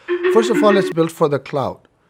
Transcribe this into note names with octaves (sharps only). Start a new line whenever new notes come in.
F4
F#4
F4
D4
F#4